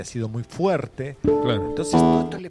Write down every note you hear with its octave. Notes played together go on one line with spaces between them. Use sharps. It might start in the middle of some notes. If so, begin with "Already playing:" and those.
D4 A4
E2